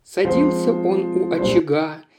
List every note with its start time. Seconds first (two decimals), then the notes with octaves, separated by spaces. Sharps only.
0.25 F3 G#3 C4 C5
1.38 A#2 G3 D4 C5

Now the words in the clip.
садился он у очага